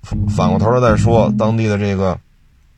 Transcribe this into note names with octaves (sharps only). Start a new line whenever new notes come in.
F#1 G#2
D#3 A3
B1 E2 G#2 D#3
B2 G#3 A3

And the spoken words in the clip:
反过头来再说，当地的这个